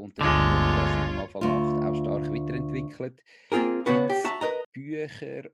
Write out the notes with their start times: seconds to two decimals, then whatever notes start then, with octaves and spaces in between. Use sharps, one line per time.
0.21 G1 D2 D3 G#3 F4 C#5
1.41 D2 F4
3.52 A#3 C4 F4 G#4 A#4
3.86 C#3 B3 D4 F#4 B4
4.10 G4
4.24 F#4 E5 A5 A#5
4.41 A#4 B4 D#5 A#5